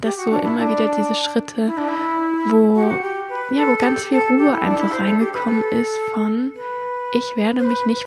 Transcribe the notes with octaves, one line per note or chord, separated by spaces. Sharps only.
G4
F#4
D4
E4
D4
E4
D4
E4
F#4
G4
F#4
G4
B4
A4
A4
G4
A4
G4
E4
D4
E4
C5
A4
G4
B4
A4
B4
C5
B4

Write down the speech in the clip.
das so immer wieder diese Schritte, wo, ja, wo ganz viel Ruhe einfach reingekommen ist von, ich werde mich nicht